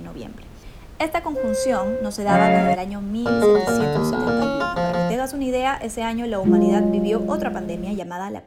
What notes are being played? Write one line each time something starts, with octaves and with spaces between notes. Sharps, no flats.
C5
C#3 F#3 D#5 F5
A#2
G#3
F#3
A#2
D3
D#2
B1
A#2
C#4
F4
F3
F3
F#3 G#3 F4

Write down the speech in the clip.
noviembre. Esta conjunción no se daba desde el año 1771. Para que te hagas una idea, ese año la humanidad vivió otra pandemia llamada la